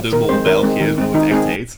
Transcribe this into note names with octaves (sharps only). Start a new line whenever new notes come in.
D#3 A#4
G#3 C4 C5
D#3 A#4
G#3 C4
D#3
G#3 C4
D#3 D#4
G#3 C4 G#4